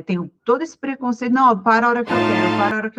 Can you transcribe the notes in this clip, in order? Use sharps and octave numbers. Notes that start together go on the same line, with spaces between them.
A2 D#4 F4 F5 A5 C6